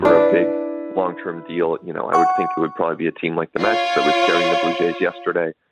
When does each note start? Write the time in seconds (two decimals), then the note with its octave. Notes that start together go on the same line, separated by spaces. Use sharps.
0.05 D4 E4 B4
2.13 F#5 C#6
3.58 F4 C#5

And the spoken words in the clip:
for a big long term deal, you know, I would think it would probably be a team like the Mets that was scouting the Blue Jays yesterday.